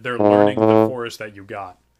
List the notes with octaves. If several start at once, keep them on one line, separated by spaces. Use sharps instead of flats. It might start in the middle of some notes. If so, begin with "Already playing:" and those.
G#2
A2